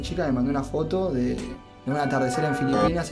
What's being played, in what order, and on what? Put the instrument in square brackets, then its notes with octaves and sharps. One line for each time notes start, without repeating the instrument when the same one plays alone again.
[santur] F#5
A#3
[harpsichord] G#2 [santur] D5 F5